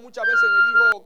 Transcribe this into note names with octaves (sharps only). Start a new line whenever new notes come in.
G6
F6
F6